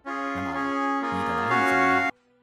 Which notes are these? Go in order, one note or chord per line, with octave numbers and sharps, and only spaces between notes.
C#4 F4 G#4
C#4 G#4
A#3 F4 G#4
C#4 F#4 F5